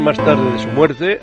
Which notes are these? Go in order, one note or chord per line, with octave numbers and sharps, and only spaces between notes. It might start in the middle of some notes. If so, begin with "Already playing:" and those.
Already playing: A3
A2 C5